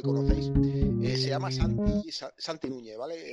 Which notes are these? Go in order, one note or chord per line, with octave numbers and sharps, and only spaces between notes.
C#3
D#4
C#3 C#4
C#3
G3
A#2
C3
A#2 G#3
G#3
G3